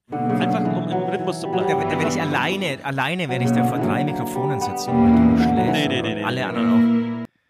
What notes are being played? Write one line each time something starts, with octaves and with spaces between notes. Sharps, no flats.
B2 D3 F#3 A#3
C#3
D3
E3
F#3
E3
G3
F#3
G3
G2 E3 B3
B2 F#3 A#3 C#4
C#3
D3
E3 F#3
A#3
G3
B3
E2 B2 G3 A#3 C#4
E3
D3
F#3
E3
A#2 A#3 E4 A#4